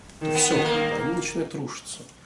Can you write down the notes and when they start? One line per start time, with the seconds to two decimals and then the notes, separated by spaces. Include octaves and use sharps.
0.22 D#3
0.35 B3
0.49 D#3 B3
0.64 A#3